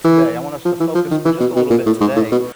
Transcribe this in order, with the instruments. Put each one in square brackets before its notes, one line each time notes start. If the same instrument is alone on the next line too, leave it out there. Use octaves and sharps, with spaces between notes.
[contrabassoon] E3
F3
E3
F3
D#3
E3
B2
B2
A#2
A2
G#2
A2
B2